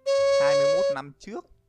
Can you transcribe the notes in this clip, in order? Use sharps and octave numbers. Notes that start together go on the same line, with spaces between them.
C#5